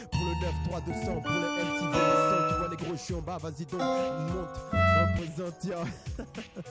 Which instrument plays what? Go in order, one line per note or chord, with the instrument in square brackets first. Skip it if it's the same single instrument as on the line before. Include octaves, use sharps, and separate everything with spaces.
[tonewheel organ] D#2 [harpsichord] A5 A#5
[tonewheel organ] A#2 A3 F#5
[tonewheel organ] D4 [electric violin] D6 F#6
[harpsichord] D#3 B3 C#5 [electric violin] E6
[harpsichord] C4 F5
[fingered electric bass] F#2 G#3 [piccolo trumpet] E5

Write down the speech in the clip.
Pour le 9-3-200, pour les MC, viens descendre. Tu vois les gros, suis en bas, vas-y donc, monte. Représente, ya.